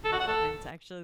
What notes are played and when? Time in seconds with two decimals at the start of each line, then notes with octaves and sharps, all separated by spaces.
0.05 A4
0.12 F#4
0.20 F#5
0.28 A4